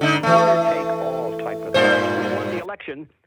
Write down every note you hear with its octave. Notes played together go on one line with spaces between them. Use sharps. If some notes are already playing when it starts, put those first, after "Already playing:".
D3 D#4
E3 A3
G2 A#2 C5